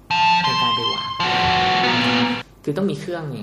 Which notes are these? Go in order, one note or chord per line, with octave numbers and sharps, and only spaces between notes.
F3
C6
F3 F#4
A#2 B3